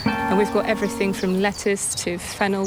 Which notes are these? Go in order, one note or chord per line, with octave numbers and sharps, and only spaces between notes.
A#3 C#4 G5 A5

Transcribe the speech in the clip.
And we've got everything from lettuce to fennel.